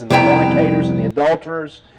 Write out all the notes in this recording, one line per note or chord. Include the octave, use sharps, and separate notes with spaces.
C2 F2 B3 E4 G5 A#5